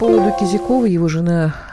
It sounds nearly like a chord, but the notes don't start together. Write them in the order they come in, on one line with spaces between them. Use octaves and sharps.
C5 F4 C#5 G5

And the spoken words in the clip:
поводу Кизякова. Его жена